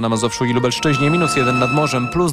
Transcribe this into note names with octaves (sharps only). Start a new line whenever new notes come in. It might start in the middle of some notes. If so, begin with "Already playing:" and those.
A#4
D2 F4 E6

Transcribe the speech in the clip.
na Mazowszu i Lubelszczyźnie, minus 1 nad morzem, plus